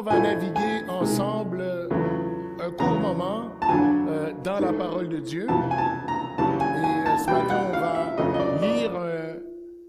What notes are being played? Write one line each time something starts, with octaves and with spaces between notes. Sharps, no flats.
A2 F3 A3 G#5
G#5
C3 D#3 G#3
E2 C#3 F#3 A3
E2 C#3 F#3 A#5
A5
F2 D3 F#3 G#5
G#2 E3 A3
F2 C3 E3 A5
G#5
A5
A#5
F#2 C#3 E3 G3 A5
G#5
G#5
A5
B2 G3 G5
F#5
F5
E5
F2 C#3 F#3 A3 D#5
D#5
D5
D5